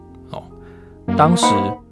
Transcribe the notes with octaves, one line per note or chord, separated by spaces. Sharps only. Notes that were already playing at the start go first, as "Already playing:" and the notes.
F#2 A#3
D#4 B4 C5 F#5 B5